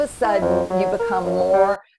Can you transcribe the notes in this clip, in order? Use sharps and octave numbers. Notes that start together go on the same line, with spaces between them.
E4
F2
F#3
A#4
F#2
G3